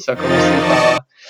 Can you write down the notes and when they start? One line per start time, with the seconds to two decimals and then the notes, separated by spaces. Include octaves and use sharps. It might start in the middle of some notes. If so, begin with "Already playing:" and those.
0.14 F2 D#3 F3 D#4 A6
0.51 D5 D#5 A5 C#6